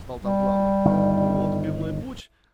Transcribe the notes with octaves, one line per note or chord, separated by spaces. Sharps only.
G3
G1 D#3